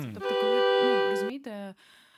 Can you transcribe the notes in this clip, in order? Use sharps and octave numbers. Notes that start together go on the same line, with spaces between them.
G4 B4